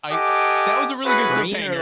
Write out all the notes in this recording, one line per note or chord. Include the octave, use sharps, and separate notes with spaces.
G4 A4 D#5 F#5 G#5 D6
C#4 E4 F#4 G#4 B4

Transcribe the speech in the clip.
I that was a really good Screener cliffhanger.